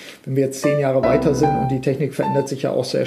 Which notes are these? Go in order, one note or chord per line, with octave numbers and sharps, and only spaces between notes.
D5
C2 C3 G3 B3 E5
G5
A5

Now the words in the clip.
wenn wir jetzt zehn Jahre weiter sind und die Technik verändert sich ja auch sehr